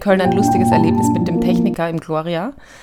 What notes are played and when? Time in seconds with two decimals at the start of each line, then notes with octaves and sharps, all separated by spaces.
0.10 G3
0.25 A#2 G5
0.40 D4
0.48 G5
0.57 A#2
0.72 G3 A5
0.88 A#2
1.03 D4
1.19 F3
1.35 A#3
1.50 F3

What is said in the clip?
Köln ein lustiges Erlebnis mit dem Techniker im Gloria.